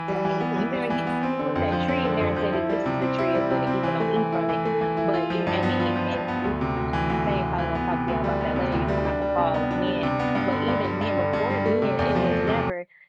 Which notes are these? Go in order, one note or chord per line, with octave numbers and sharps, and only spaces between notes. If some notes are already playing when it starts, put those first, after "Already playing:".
Already playing: E3
G3
E3
B3
E3
G3
E3
B3
C4
D3
F2
F3
C4
D3
F2
F3
E4
G3
C3
C4
E4
G3
C3
C4
E3
A3
E3
E4
E3
A3
E3
E4
F4
F3
G2
B3
F4
F3
G2
B3
D2
C3
D2
E3
D2
C3
D2
E3
B3
C3
D2
G3
B3
C3
D2
G3
D4
G3
C3
B3
D4
G3
C3
B3
G2
D3
G2
G3
G2
D3
G2
G3
A3
C3
E2
F3
A3
C3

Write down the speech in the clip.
to hate. Mhm. You remember he, he put that tree in there and said this is the tree of good and evil, don't eat from it. But I mean, and we Faye probably gonna talk to y'all about that later, you know, about the fall of men. But even then, before then, it was never